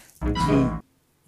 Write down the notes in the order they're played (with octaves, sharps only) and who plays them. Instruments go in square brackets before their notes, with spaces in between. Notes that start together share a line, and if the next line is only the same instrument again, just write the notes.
[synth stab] B1 G#2
[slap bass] A1 D#2 [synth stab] B5 B6
[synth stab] G2 C3 G#3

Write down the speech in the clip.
de